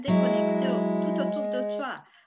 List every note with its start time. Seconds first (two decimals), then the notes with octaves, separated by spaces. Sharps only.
0.08 F#3 G#3 E4